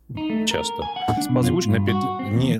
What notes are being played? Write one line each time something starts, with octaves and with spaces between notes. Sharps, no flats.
D#4
A3
A#4
G#5
F#5
D4
B2
F4
G2
F#4
C4
E2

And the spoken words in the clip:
часто. С подзвучкой? На, на петле... Не,